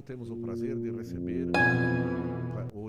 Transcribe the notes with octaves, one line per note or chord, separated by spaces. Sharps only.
A#2
F2
B2 E3 G#5